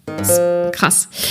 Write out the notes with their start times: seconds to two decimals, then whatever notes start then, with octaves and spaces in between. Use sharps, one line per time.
0.08 D#3
0.18 G2
0.28 F3